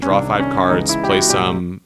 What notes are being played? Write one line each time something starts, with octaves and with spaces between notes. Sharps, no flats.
C#4
C2 C3 D#3 D4
C#4
C#2 C#3 E3 D#4
E4
G4
F#4
C2 A#2 G4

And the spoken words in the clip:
Draw five cards, play some.